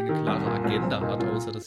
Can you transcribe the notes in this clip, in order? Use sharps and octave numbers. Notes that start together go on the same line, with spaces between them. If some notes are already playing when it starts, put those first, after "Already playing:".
Already playing: G4
D#3
C2
A#2
C2 F4
C2 C4
A#2 D#4
C2 F4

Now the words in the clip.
eine klare Agenda hat, außer dass